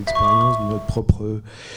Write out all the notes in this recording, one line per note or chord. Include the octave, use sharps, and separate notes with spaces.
E5
C#6
D6
C#6